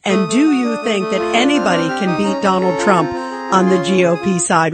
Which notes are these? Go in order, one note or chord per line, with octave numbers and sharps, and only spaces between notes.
A3 D#6
A3
F#4
D4
A3
A3
F4
D4
C4 F6
C4 F6
G4 F6
D#4 D#6
C#4 A#5
C#4
A4
F4
C4
C4
G#4
F4
C#4 C6
C#4
G#4
D#6
F4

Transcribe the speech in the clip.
And do you think that anybody can beat Donald Trump on the GOP side?